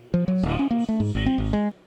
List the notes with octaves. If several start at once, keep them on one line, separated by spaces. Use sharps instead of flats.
F3
F#3
D1
C#4
A#3
A3
G#2
G#1
C4
G#1
G#3